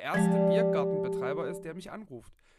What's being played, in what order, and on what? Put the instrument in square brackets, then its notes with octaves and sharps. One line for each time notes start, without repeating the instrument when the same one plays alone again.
[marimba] F3 G#3 [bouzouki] G3 D4